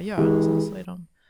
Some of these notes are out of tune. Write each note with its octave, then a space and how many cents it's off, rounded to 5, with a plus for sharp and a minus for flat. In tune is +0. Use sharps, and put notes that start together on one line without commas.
E3 -35 G#3 +0 G4 +0